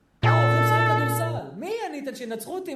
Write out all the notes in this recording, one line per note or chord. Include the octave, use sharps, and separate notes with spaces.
A#2 A4